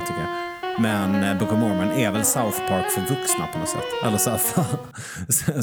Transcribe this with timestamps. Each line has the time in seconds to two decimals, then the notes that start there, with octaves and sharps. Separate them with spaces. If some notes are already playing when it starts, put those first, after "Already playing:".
Already playing: F4
0.63 F#4
0.75 F4
0.88 D#4
1.01 C#4
1.13 C#4
1.26 C#4
1.39 D#4
2.14 C#4
2.24 B3
2.34 C#4
2.43 F4
2.53 F#4
2.84 G#4
2.91 F#4
3.29 F4
3.54 D#4
3.67 F4
3.80 B4
3.92 A#4
4.05 F#4
4.43 A#3
4.56 B3
4.68 B3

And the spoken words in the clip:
tycker jag. Men eh, Book of Mormon är väl South Park för vuxna på något sätt. Eller så här för,